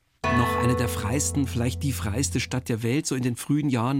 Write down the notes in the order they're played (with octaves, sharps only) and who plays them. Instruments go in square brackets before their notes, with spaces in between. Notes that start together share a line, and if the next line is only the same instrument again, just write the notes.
[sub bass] F2 [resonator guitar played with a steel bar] A3 B3 B4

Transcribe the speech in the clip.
noch eine der freisten, vielleicht die freiste Stadt der Welt, so in den frühen Jahren